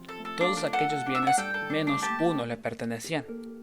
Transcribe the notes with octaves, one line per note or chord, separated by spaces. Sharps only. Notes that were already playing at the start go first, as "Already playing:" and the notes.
A4
A4
D4
D4
A4 F#5
A4
D4
E5
D4 F#5
A4 G5
A4
D4
D4
G4 A5
G4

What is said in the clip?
Todos aquellos bienes menos uno le pertenecían.